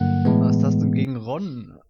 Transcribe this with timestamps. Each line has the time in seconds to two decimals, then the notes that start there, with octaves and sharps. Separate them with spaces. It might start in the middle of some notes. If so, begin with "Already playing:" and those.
Already playing: G2 D3 F#3 A#3 F#5
0.25 A2 E3 G#3 B3